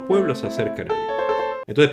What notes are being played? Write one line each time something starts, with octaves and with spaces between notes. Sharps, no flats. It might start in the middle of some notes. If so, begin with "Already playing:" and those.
Already playing: C4
A3
A3
E4
E4
A4
C#5
C5
A4
C5